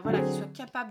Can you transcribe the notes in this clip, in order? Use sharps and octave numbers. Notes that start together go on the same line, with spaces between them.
D3 F#3 C4 G#4